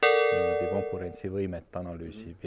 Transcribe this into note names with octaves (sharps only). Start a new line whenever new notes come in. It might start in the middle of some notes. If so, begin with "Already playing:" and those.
A4 A#4 D5 F#5